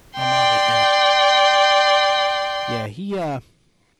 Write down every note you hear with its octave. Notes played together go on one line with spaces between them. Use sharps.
D5 G5 C6